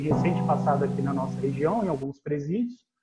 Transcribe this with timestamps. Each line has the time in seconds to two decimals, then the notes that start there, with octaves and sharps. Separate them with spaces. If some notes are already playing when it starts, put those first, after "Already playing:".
0.10 C3 E3 F#3 B3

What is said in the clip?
recente passado aqui na nossa região, em alguns presídios,